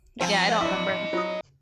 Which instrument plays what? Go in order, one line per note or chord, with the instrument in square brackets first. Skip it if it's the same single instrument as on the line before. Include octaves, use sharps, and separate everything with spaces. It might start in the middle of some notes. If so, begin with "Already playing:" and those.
[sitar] F3 C4 [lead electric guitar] G#5
[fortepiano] D4 E5 [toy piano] E4 D6 [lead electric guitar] D#5 B5
[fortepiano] F#3 D#6 [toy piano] F4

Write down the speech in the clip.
Yeah, Yeah, I don't remember.